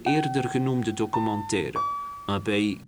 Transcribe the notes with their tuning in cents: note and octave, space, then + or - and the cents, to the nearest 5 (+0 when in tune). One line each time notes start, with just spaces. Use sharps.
G5 -45
A5 +30
D6 -45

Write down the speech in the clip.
eerder genoemde documentaire Un pays